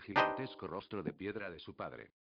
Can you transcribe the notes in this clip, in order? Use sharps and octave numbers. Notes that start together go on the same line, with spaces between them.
D4 D#4 G4 B4 C5 D#5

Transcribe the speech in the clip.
gigantesco rostro de piedra de su padre.